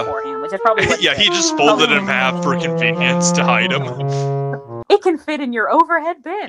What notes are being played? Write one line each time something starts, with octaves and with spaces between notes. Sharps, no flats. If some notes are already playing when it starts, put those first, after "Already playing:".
Already playing: A4
A#4
A4
G#4
F4
E4
D#4
D4
B3
G3
F#3
F3
E3
F3
F#3
C#3
B2
C#3
A#2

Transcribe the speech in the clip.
him beforehand, which is probably what. He yeah did. he just folded in him half for thinking, yeah, yeah, convenience to hide him It can fit in your overhead bin.